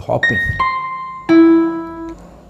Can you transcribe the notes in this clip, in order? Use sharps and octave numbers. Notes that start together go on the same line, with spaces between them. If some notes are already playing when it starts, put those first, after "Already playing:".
A#6
C6
E4